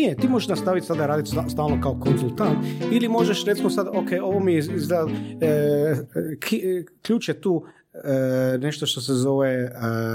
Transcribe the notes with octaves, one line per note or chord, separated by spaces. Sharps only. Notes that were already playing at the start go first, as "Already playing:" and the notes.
A2 G#3 C4 G#4 C5
A2 G#3 D4 A4 D5
A2 G#3 D4 A4 D5
E2 B2 B3 D4
E2 B2 B3 D4
D3 G#3 B3 F4 A4
D3 G#3 B3 F4 A4
F3 B3 F4 B4
F3 B3 F4 B4
G#3 C4 F4
G#3 C4 F4
G#2 F3 A3
G#2 F3 A3
A2 G#3 B3 D4 G#4
A2 G#3 B3 D4 G#4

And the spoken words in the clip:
Je, ti možeš nastaviti sada raditi sta- stalno kao konzultant ili možeš recimo sad, ok, ovo mi je izgleda, e, ki- e, ključ je tu e, nešto što se zove e,